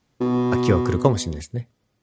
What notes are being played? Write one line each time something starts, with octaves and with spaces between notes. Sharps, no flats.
B2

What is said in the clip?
秋は来るかもしれないですね。